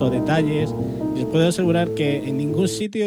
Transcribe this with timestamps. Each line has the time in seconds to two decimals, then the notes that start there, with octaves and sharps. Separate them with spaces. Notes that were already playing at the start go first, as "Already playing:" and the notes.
Already playing: C2 A#2
0.15 D#4
0.36 A3
0.58 A#2
0.79 C2
1.00 D#4
1.21 A3
1.42 A3
1.64 A2
1.85 A4
2.06 D#4
2.28 A3
2.49 A2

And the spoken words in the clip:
o detalles. Y os puedo asegurar que en ningún sitio